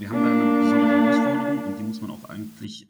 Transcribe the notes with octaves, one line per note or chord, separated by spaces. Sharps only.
A#3 D4